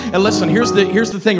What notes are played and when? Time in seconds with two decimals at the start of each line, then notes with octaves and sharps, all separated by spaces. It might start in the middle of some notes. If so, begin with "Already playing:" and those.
Already playing: E2 C#6
0.23 G#2 D#3 F#3
0.62 F#2 D#3 F#3 D#6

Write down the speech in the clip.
And listen, here's the, here's the thing.